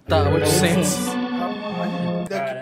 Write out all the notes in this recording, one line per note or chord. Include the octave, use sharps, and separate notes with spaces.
F#2 G#4
A4
D3 G#4 B4
G#5
D3 F#5 A5
C#6
F#3 G#5 B5
F#3 B5 D6
B3
B3 A5 C#6
B3
G#3
G#3
F3
F3
G#3